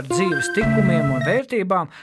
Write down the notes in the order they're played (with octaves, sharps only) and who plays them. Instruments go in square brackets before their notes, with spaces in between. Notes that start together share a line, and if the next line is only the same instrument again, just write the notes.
[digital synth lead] F4
G6
[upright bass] C#3 A3 [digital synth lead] E5
[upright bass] D#3
[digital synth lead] A#6